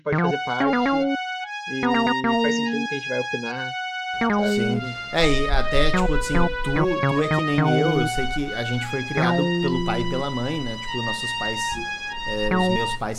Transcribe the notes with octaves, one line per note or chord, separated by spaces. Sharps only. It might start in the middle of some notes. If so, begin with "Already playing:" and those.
D#3
F3 F#5
C#4 F5
B3
C#4
F#5
G#5
B3 A#5
A#3
B3
A#3 A#5
G#5
F#5
A#3
G#3 F#5
F5
D#5
D#5
F#3 B4
F3
D#3 C#5
C#3
D#5
D#3
D#3 F#5
F#5
G#5
D#3
F3 A#5
B5
A#5
G#5
A#5
F#3 A#5